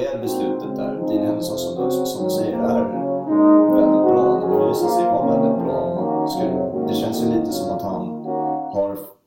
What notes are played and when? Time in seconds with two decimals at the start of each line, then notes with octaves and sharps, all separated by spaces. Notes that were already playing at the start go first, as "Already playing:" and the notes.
0.22 A#2 G#3 C4 D#4 F#4
0.60 C#3 G#3 C4
0.99 F3 G#3 C4 D#4
1.37 F2 C3 F3
1.74 C#3 F#3 C4 F#4
2.13 G#2 D#3 F#3
2.51 F2 C3 F3 A#3
2.89 C#3 F#3 C#4
3.27 A#2 G#3 D#4
3.65 A#2 G#3 C4 D#4
4.04 C#3 G#3 C4 F#4
4.42 F#2 D#3 F#3 C#4 G#4
4.80 F3 A#3 F4
5.18 C3 D#3 A#3 C#4
5.56 F2 C3 F3
5.95 D#3 A#3 C#4 F#4
6.33 F2 C3 F#3
6.71 G#2 D#3 A#3 C#4 F#4
7.09 F2 D#3 A#3 D#4 F#4
7.47 F2 C#3 F#3 C#4 F4
7.85 D#3 A#3 F4
8.23 D#3 A#3 C#4 F#4